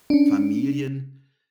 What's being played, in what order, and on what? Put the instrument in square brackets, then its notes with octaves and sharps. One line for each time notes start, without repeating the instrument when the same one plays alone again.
[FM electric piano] C#4 D4